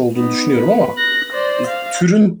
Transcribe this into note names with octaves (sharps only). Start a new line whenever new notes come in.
B3 D#4
B4
F#6 A#6
C5 D5
F5